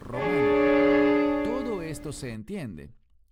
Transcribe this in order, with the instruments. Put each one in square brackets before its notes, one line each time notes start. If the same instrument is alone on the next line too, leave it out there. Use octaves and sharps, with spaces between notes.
[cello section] D4 G#4 C#5